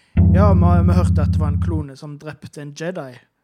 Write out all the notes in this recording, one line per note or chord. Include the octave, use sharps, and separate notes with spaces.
E2 G2